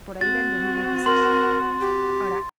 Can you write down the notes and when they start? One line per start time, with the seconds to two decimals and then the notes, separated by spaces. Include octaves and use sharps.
0.21 C4 F#4 A6
1.06 A#4 C6
1.81 G4